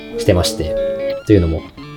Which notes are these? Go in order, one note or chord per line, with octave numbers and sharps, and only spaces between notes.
A#4
D#4
C#5
A4
C#5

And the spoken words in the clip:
してまして、というのも、